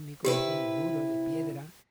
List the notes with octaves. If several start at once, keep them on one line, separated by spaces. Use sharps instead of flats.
C3 E4 G4 B4